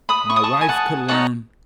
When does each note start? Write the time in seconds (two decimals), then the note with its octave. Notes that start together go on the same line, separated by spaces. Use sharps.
0.09 B5 D#6
0.30 C#6
0.36 D#6
0.44 A5 C#6
0.61 G#5
0.69 F#5 A5
1.08 D#4 F#4 C#5 F#5 A5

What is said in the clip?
my wife could learn